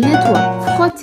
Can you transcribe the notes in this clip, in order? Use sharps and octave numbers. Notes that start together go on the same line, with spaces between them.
A#2 F#3 G#5
F#5
F5
A#2 F#3 F#5
A#2 F#3 F#5